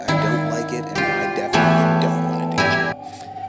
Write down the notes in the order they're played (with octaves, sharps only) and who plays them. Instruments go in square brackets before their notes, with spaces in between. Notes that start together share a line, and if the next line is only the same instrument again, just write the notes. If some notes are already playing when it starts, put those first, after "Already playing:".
[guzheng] D#3 E4
F4 G4
E3 A3 B3 G4 C#5
E4 G4 G#5 A#5